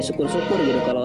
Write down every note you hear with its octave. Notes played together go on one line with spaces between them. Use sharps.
A#4 B4 D#5 F5 A#5 F#6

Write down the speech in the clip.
syukur-syukur gitu kalau